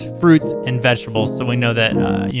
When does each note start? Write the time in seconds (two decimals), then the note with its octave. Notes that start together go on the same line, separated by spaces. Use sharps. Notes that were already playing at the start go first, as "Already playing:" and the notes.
Already playing: A#2 F3 C4 D#4
0.40 F3 G#3 D#4 A#4 D5
1.16 C3 F3 G#3
1.92 G2 F3 A#3